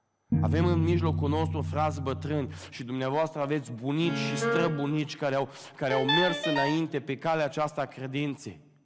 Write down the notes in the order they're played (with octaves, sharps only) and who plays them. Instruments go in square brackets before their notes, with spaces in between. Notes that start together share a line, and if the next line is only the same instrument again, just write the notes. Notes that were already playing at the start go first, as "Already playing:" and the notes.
[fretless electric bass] F#2 D#3 A#3
[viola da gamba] C#3 A3 C#4
[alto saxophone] A#3
[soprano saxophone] A4
A5
D4
D#5
A#5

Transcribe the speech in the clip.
Avem în mijlocul nostru frați bătrâni și dumneavoastră aveți bunici și străbunici care au, care au mers înainte pe calea aceasta a credinței.